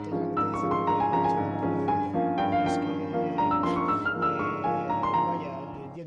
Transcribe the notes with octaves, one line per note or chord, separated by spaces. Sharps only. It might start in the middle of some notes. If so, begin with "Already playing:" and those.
Already playing: G#2
F3 G#3 C#4
G#2 E6
C#6
F3 G#3 C#4
C6
G#2 A#5
G#5
F3 G#3 C#4 A#5
G#5
G#2
F3 G#3 C#4
G2 G#5
F3 A#3 C#4
G2 G5
F5
F3 A#3 C#4 G5
G2
F3 A#3 C#4
G2 A#5
E6
F3 A#3 C#4 C6
C#6
G#2 E6
F6
F3 A#3
E6
G#2 C#6
F3 A#3 G#5
G#2 A#5
C6
F3 A#3 A#5